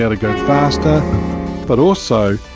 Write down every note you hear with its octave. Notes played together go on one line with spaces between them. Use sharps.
D#2 C#3 F3 G#3 F#4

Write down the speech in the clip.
able to go faster, but also